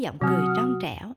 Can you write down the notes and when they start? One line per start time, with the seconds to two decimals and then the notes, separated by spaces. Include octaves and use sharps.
0.21 C3 F#3 C4 F#4 F#5 D#6 F6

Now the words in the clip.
giọng cười trong trẻo,